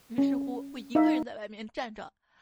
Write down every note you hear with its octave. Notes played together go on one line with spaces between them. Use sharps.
C#4
D#4 E5 F5